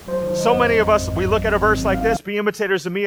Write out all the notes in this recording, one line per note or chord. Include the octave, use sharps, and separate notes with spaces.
F#3 C5
D#3
F#3 D#5
F2
G#1
G#1
G#2
G#1
F#3
C4
G#1
F#3
D#3 F5